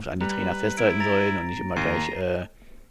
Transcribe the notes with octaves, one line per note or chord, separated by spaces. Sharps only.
G3 B4 A#5
E4 D7
A#5 A6 A#6
D#2 A#5 C7 D#7